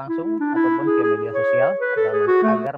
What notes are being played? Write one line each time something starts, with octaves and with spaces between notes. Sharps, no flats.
E4
E4
D4
E4
G#4
G#4
C#5
B4
A4
G#4
F#4
A3